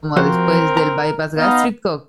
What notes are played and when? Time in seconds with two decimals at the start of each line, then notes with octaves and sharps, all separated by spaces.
0.16 F3 C4 F#4 A#4 C5
0.77 A#5
1.38 B3 D#4 D#5 F5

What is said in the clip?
como después del bypass gástrico